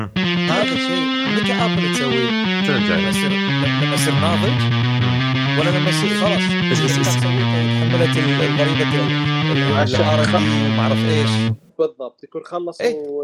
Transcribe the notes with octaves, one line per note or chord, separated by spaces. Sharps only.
F#3
F3
F3
B3
C4
C4
G#3
G3
F3
F3
B3
A#3
A3
F#3
G3
G#3
G3
G3
G3
C#3
C3
D3
C#3
G2
G#2
B2
A#2
A#2
B2
B2
C3
C3
C#3
D3
D3
D#3
G#3
F3
F#3
F#3
F3
D#3
C#3
B2
B2
A#2
B2
C3
C3
C#3
D3
C#3
C3
D3
D3
D3
D#3
C#3
G#2
G#2
A2
G#2
A2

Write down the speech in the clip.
هذا شيء متى ابل تسويه السنة لما الجايه يصير لما يصير ناضج. ولا لما يصير خلاص الشركات سويتها وتحملت ال- ضريبة ال R and D وما أعرف إيش بالضبط يكون خلصوا إيه.